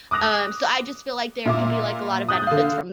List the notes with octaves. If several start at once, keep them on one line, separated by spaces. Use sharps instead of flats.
D6 D#6 F#6 A#6 F7
A#2 E5 D6
D#6 F#6 G6 A6
D3 F5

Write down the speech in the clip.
Um, so I just feel like there could be like a lot of benefits from